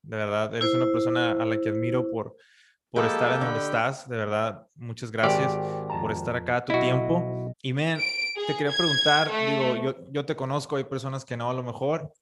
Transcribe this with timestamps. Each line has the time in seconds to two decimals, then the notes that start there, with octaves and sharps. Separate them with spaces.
0.61 E4 C5
2.96 F3 G#3 A#3 G4 A4 A5 B5
3.41 D3 D#5 B5
5.23 G#1 G4 D5
5.90 F2 A5 A#5
6.70 B1 E4 F#4 D#5
7.98 D7
8.36 G#4
8.70 G#6
9.29 A3